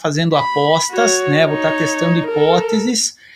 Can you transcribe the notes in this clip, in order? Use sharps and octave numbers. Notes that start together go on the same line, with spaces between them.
B5
F#4 C#5
D#4 C#5
A4 A#4